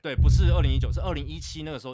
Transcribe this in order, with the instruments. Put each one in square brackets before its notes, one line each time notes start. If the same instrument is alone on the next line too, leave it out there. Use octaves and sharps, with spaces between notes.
[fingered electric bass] D#1 B1